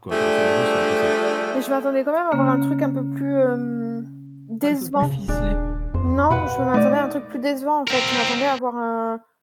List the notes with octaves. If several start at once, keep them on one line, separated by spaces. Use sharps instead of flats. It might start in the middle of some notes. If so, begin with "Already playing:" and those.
F3 G3 A3 D4 G#4
C#3 A#3 C#4
C#3
D#1 D4 G#4
F2 C5
B2 B4 F#5 B5
A3 D#4 D5
C4 A#4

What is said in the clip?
quoi. Grosso modo, c'est un peu ça. Mais je m'attendais quand même à avoir un truc un peu plus décevant. Un peu plus ficelé. Non, je m'attendais à un truc plus décevant en fait. Je m'attendais à avoir un,